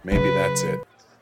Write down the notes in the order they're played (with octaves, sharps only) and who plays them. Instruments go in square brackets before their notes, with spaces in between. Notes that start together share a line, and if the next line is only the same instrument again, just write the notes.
[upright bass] C#3 F#3 [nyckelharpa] B4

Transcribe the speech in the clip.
maybe that's it.